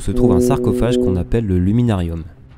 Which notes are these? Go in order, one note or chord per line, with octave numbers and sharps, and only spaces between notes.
B2
B2
B2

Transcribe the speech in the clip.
se trouve un sarcophage qu'on appelle le luminarium.